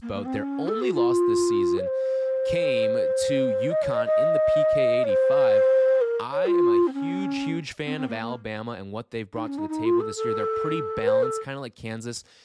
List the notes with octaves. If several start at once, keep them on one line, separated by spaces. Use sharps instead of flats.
A#3
A#3
C4
C#4
A4
F#4
F4
C#5
C5
D#5
C#5
D#5
D#5
C#5
C5
A#4
C#5
F4
C4
C#4
C4
C4
A#3
A#3
D#4
C#4
D#4
D#4
F4
A4
A4
A#4
C5
A4